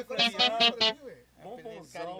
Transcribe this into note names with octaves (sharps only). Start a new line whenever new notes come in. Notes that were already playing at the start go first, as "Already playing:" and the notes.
A#3
B3
A#3
A3